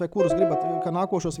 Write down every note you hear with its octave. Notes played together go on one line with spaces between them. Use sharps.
C5
E4
E4
F#4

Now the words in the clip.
vai kurus gribat, kā nākošos